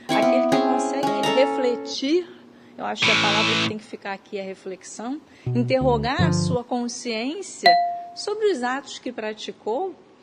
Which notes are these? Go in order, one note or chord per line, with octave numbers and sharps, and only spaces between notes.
C4 E4 C#6 D6
B3
C4 C#4 G#4
G#3 C#4
C#4 A4 A5 A#5
A2 E3
B2
D2
G2 D3 F3
F5